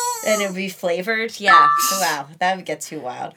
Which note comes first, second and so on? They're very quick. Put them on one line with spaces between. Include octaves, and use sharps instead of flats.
A6 E6 D6